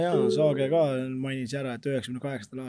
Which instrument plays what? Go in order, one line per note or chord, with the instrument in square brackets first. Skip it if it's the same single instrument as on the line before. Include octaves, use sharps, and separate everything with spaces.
[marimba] G#3 F#4 G4 A4